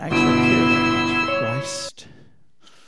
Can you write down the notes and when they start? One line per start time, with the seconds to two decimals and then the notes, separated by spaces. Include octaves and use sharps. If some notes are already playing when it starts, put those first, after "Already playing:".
0.10 G1 B2 E4 C6 E6 D7
1.28 C#5